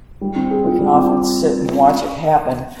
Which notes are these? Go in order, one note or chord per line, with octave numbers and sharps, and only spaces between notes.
G3
C4
G#4
F4
G3
C4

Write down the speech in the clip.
we can often sit and watch it happen.